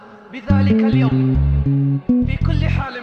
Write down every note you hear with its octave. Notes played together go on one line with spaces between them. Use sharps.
G2
A3
C3
C3
C#2
C#3
B3
D1
F1